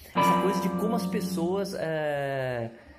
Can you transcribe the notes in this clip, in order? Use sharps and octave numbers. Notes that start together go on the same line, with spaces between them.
F#2 F3 C4 A#4 D5 B5